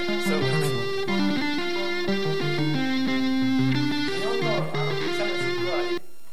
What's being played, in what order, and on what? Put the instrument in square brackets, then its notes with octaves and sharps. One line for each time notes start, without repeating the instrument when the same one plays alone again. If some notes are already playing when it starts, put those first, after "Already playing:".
Already playing: [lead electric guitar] F4
[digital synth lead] G#3
G3
[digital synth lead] C3 [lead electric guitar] G4
[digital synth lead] D#3
D3
C3
A#2
[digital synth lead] G3 [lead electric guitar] F4
[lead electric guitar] D4
D4
C4
D4
F4
[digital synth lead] G3
[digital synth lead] G3 [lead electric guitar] G4
[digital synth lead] D#3
[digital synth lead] D3 [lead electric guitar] F4
[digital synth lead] D3 [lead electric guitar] D#4
[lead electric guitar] C4
[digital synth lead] C3 [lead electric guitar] C4
[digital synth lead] A#2
C3
[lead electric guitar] D4
D4
G4
[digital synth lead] D3 [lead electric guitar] F4
[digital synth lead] D#3
[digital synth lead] D3 [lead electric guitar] G#4
[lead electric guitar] G4
D#4
F4
[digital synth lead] C3
A#2